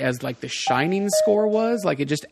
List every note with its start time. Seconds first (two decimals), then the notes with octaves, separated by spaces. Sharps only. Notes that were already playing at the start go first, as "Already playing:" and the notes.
0.67 G5
1.13 D#5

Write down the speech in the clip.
as like the shining score was. Like it just